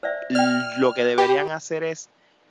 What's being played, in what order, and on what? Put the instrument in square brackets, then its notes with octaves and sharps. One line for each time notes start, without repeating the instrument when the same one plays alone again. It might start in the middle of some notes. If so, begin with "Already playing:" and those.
[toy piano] C5 D5 E5
[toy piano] D5 G5 [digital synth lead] F6
[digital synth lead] G4 [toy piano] G5 B5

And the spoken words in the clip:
lo que deberían hacer es